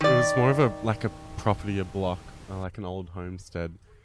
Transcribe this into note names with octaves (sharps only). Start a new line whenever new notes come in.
D#3 D5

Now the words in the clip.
It was more of a like a property, a block, uh, like an old homestead,